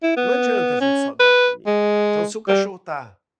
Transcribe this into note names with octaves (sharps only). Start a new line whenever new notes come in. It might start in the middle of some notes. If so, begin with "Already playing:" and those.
E4
B3
C#4
B4
G#3
G3